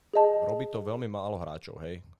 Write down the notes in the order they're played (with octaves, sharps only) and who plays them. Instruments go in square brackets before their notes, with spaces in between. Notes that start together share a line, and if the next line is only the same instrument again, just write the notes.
[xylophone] G#4 D#5 A5